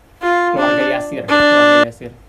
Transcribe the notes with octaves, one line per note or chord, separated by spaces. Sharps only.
F4
D4
D4